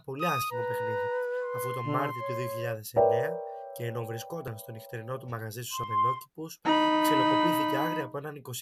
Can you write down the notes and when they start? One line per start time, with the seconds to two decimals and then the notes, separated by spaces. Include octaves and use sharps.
0.21 D#6
0.51 B4 A#5
1.42 C6
1.84 D3
2.20 C#5
2.96 A#4 B4 C#5 D5 E5 G5
5.72 C6
6.65 D#4 B5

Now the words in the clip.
πολύ άσχημο παιχνίδι, αφού τον Μάρτιο του 2009 και ενώ βρισκόταν στο νυχτερινό του μαγαζί στους Αμπελόκηπους, ξυλοκοπήθηκε άγρια από έναν